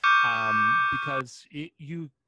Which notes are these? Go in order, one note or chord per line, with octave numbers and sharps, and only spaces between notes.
C#6 D6 F6 G6 C#7 D#7